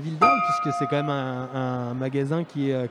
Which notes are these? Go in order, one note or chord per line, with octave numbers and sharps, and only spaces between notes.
F5 D#6 D7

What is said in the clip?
ville d'Arles puisque c'est quand même un, un magasin qui est euh,